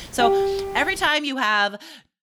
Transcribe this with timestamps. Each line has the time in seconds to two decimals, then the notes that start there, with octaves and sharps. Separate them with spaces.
0.20 G4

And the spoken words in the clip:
So every time you have